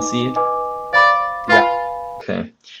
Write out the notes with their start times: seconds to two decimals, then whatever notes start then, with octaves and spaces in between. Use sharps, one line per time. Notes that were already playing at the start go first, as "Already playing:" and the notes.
Already playing: D#4 B4 D#5 G#5 D6
0.36 B4 D#5 G#5 D6
0.93 C5 D5 F5 B5 D6
1.49 F4 B4 F5 G#5 B5